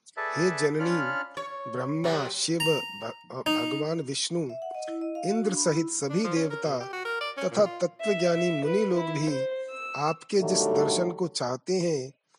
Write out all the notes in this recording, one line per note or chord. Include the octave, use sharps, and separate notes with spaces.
G#4 A4 B4 D5 E5 A5
C#4 D4 F4 C#5 B5 F6
C#5
C3 F#3 A3
A#5
D#4
E5
F#5
D#5
E4
D#5
F5
F#4
D4
B5
E4
D4
F3
C#4
A#4
B2
G4
F#4
A#4
D5
C#4
A#2
F4
E5
E5
B4
E4
C5
E6
A2 D3 D#3 F#3 G3 A3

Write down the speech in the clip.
हे जननी, ब्रह्मा, शिव भगवान विष्णु, इंद्र सहित सभी देवता तथा तत्वज्ञानी मुनि लोग भी आपके जिस दर्शन को चाहते हैं,